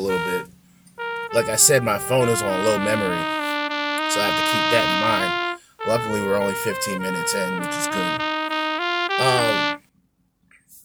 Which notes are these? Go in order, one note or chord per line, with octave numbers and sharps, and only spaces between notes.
A#4
A#4
A4
G4
F4
D#4
D4
D#4
D4
D4
D#4
F4
A4
A#4
A#4
C5
A#4
D4
D#4
D#4
D#4
F4
G4
D4